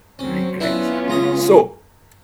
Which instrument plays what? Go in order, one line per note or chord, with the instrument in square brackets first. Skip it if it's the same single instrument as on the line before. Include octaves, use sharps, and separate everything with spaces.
[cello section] F#3 C4 [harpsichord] C#4
[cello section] B3 C#4 F4 [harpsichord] D4 E4 B4
[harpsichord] C#2 A#5 D#6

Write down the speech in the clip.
regret. So,